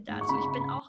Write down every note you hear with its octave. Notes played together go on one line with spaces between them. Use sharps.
G#2
C#6
C#3 B5